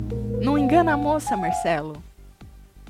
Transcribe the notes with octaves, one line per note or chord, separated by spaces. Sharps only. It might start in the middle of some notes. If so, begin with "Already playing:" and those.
Already playing: B1 A#2 G#3 B3 D#4
A#4
B4
F#5
G#5
F#5
F5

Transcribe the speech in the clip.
Não engana a moça, Marcelo.